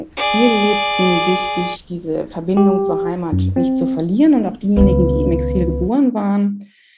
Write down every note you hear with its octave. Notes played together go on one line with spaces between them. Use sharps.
G#4 D5
G4
F#2
C4
C#2 D#3 B3 B4